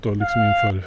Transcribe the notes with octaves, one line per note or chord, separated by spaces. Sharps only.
F5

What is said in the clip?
då liksom inför